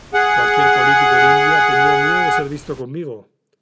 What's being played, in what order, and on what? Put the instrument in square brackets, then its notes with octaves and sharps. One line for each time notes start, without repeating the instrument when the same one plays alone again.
[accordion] G#4 F#5